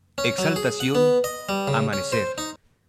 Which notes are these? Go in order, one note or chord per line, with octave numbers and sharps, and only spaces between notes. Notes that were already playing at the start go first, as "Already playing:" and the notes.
C#4
F#3
G#4
F#5
B3
D#5
G3
C#3
C#4
C5
D#4